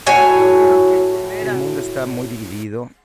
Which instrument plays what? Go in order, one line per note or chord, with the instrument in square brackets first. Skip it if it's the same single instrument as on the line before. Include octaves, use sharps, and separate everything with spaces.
[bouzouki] A2 F#4 C#5 G#5